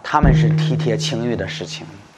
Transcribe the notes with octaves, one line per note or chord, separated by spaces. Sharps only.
D#3 F4